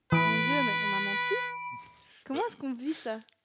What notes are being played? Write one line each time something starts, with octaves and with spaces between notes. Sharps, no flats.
E3 B4 B5 D7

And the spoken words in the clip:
mon Dieu, mais on m'a menti? Comment est-ce qu'on vit ça?